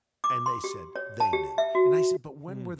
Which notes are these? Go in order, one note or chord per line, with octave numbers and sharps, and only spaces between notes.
D6
C6
G4
C#5
A5
G4
E5
F#4